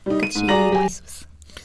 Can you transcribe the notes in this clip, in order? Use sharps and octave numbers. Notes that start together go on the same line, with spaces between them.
G3 D#4
D#7
G#2
F#4 G#4 D5 A#5 A#6 F#7
G4 G#5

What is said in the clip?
cât și mai sus.